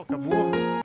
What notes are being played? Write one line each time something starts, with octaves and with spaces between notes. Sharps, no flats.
C#4
F3 G#4 G#5
A#3 A#4 A#5